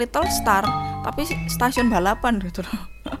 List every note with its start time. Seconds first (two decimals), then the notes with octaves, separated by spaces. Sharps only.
0.22 D#2 A3 C#4 F5 G#5
0.64 G2 D3 G5 D#6
1.31 A#1 E3 C#7 E7
1.76 F1 B5 A#6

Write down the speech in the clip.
Little Star tapi stasiun balapan gitu loh